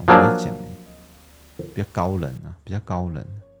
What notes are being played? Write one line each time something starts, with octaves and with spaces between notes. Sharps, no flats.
F3 F#3 A#3 D4 G#4